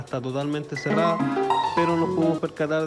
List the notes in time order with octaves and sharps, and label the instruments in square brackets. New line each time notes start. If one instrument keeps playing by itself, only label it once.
[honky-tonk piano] B6
G#3
C6
C#3
G4
A#5
A5
B5
F#3
D#4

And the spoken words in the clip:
está totalmente cerrada, pero nos pudimos percatar